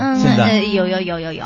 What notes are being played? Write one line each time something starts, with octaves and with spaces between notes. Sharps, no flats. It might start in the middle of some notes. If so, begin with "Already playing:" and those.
G#3